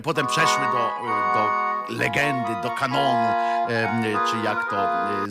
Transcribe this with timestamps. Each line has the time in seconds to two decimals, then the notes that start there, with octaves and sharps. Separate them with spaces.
0.14 G#3 B3 F#4
0.38 B5
0.44 F#5 A#5
0.64 A#5
0.75 G#5 B5
1.02 B5
1.06 G#3 B3 F#4 F#5 A#5
1.98 A#3 F4 G#5 B5
2.21 A#5 C#6
2.44 B5 D#6
2.63 B5
2.68 A#5 C#6
2.90 A#3 F4 G#5 B5
3.76 G#5
3.83 A#3 F4 F#5 A#5
4.14 G#4 B4
4.45 B4
4.56 A#4
4.67 G#4 B4
4.76 A#3 F4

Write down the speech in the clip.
potem przeszły do, do legendy, do kanonu, czy jak to e,